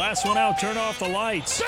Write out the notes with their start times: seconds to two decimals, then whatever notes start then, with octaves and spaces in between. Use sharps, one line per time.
0.16 F#5
0.22 G5
0.28 C6
0.34 G5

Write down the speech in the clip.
Last one out. Turn off the lights.